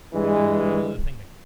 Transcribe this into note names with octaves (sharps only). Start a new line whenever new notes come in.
G2 E3 G#3